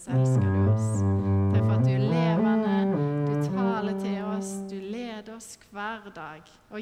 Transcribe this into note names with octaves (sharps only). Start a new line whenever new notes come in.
C3
G2
A2
G2
G2
A2
C3
E3
A3
G3
D3
G3
G3